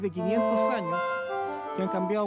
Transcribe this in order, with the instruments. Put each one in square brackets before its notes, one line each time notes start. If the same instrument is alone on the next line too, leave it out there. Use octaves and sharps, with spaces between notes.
[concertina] A3
C5
C5
C5
F5
F5
G4
D4
A4
E4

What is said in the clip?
de 500 años, que han cambiado